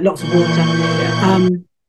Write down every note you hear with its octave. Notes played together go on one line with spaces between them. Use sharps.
A#2 E3 C#6 G6